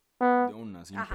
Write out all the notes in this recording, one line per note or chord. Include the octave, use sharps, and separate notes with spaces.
B3